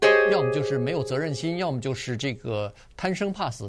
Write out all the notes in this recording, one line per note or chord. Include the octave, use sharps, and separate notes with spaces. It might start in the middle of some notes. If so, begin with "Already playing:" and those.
G4 G#4 C5 C#5 D#5